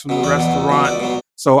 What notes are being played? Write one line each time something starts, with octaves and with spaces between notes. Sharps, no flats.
B2 F#3
E2 D5
B2 F#3
C#2
B2 F#3
C#2 D5
B2 F#3